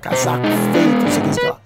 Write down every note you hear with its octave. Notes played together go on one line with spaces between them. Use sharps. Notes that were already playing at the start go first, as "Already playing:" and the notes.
B2 C5
G#3 D#4
B3 D4
G#2 D4
B4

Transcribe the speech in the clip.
casaco feito, não sei o que, não sei o que lá.